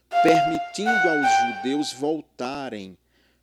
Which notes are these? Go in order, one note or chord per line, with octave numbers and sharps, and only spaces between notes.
F5
F#5
G5